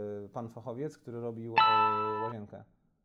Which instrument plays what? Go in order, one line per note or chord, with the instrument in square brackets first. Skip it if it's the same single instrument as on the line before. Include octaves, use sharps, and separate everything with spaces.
[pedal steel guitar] A5 B5 E6